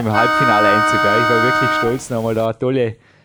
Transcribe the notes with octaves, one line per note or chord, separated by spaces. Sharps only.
D#4 F#5